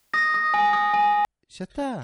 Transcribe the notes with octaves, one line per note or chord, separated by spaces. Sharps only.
D#6 A#6
D#6
G#5
D#6
G#5